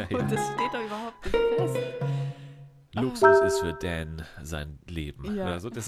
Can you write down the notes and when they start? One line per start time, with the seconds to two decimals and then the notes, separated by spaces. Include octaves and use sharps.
0.20 C#2
0.36 G#4
0.59 B5
1.34 A#4
1.58 C3
1.75 B4
2.01 C#3
3.22 G4 E5 A#5 E6 G6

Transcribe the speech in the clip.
Und das steht doch überhaupt nicht fest. Luxus ist für Dan sein Leben. Ja. Also das